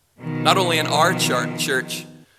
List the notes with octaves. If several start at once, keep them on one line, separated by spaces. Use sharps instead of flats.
B2 D#3 F3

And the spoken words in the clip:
not only in our church,